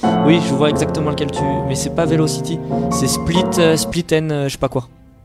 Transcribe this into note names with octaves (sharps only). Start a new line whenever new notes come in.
A2 F3 A3 C#4 F#5
F2 C#3 A3 C4
D#2 C#3 F#3 A#3 A5
C3 D#3 A#3 D#4
D#2 C#3 F3 A#3
C#6
C6
A2 F#3 A#3 A#5
C6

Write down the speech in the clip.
Oui, je vois exactement lequel tu. Mais c'est pas Velocity. C'est Split, euh, Split N, euh, je sais pas quoi.